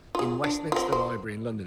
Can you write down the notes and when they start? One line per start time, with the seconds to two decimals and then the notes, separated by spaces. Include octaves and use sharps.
0.15 F4 G#4
0.44 D4
0.72 C4 F4
0.92 C5